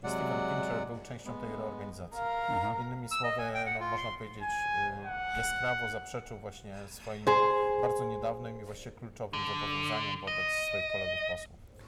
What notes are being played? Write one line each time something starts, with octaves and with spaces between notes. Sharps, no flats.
C3 F#3 G#3 D5 F#5
G#3 B3
A#4 F5
E6
D#5
G#5
G5
F#5
F4
C6
G#5
F#5
G#4 C5
D3
D#5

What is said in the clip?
i Steven Pincher był częścią tej reorganizacji. Aha. Innymi słowy, no, można powiedzieć, y, jaskrawo zaprzeczył właśnie swoim bardzo niedawnym i właściwie kluczowym zobowiązaniom wobec swoich kolegów posłów.